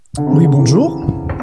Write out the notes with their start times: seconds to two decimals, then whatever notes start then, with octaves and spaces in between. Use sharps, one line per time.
0.17 D3
0.27 C3
0.31 C#3
0.45 D3
0.58 E3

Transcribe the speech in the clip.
Oui, bonjour.